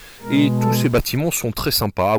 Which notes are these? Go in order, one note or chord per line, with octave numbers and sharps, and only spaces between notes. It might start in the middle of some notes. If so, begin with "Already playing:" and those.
B2 G#3 A#4
A4